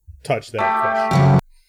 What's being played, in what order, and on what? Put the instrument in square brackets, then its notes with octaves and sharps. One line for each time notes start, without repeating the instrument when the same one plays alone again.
[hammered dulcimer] A3 G4
[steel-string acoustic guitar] F2 C#3 F#3